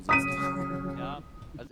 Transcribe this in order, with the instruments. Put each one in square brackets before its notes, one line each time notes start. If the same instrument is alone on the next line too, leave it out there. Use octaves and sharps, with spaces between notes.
[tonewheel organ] C#3 F#3 C#4 [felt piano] D#6 B6 D#7